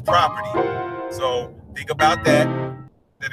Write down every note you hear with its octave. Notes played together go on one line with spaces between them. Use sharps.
D#5 G#5 B5 C6 D6
E4 F4 G4 A#4 C5 F#5
A2 E6 A#6 F7
C3 E3 A3 C4 D#4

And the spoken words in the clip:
property. So think about that. That